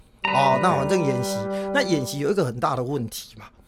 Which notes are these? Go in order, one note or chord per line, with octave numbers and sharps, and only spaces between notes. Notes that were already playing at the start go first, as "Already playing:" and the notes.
G3 B4 A#5